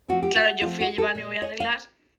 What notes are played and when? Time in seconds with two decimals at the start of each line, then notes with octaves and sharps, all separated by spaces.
0.08 F3 A3 C4 F#4
0.23 G4
0.36 F#4
0.62 F3 A3 C4 F4
0.81 F#4
0.98 G4 A4
1.15 A#2 G3 A#3
1.42 C#5 D#5
1.60 F5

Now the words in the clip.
Claro, yo fui a llevar mi voy a arreglar